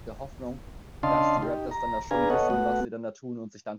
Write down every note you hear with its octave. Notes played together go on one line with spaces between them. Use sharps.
C#3 D4 D#5 F5 A5 C6
D#4 G4
A#5
D4 G#4 B4 F5 G#5 A#5
B3 A4 C#5 D#5 F#5
A3 B3 F#4 F#5